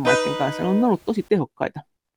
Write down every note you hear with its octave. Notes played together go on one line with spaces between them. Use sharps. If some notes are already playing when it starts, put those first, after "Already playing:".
D#4 B4